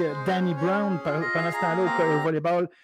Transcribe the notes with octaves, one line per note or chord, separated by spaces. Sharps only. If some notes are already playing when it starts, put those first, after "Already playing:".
Already playing: C5
G#3
C#4
C#4
C#4 C#5
C#4
G#4
F4
F4 D#5
G#4 F5
G#4 A#5
A#3
C4 A#5
G4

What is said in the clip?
euh, Danny Brown pendant ce temps-là au, volleyball